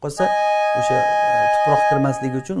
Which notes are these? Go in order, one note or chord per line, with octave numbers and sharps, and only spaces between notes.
D#5 G#5